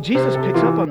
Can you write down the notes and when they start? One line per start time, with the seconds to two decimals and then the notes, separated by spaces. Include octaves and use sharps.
0.15 C3 C5
0.34 C3 A4
0.54 E3 F4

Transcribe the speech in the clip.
Jesus picks up on